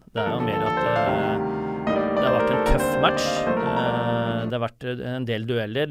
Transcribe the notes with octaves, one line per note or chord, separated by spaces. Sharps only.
A#4
D#2 D3 F3 A4
A4
A4
A4
C5
D5
F5
D2 C3 D#3 G3 D4
A1 A2 G3 A#3 D#4 D#5
D5
D5
C5
A#4
A4
D#2 D3 G3 C4 A#4
C5
C5
D5
D#5
F5
D#5
C2 A#2 F3 A3 C5
A#4
A5
A#5
D5
F3 A3 D4